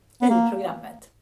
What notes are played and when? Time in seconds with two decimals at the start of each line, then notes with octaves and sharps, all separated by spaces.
0.22 B3
0.30 A#3